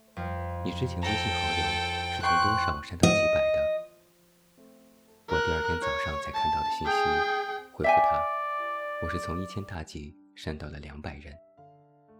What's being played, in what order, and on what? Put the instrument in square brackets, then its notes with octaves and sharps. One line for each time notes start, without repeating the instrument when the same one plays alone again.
[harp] F2
[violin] A4 G5 [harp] A#5
[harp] G5 C6 C#6 [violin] F#6
[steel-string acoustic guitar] D#5
[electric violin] A#4 F#6
C#5
A5
G#4 G5
[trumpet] D5 [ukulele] E5 G5 G#5